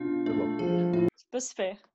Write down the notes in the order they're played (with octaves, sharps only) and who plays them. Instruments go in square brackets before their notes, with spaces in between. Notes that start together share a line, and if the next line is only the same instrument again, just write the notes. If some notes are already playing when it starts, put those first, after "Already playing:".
Already playing: [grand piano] B2 F4 [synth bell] D4
[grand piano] A3 [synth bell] D4
[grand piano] F3 [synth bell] G#4
[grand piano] A2 [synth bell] F4